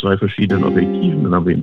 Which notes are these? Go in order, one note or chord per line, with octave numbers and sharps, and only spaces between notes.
G3 C4 C#4 F4 G4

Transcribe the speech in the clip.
zwei verschiedenen Objektiven? Dann haben wir ihm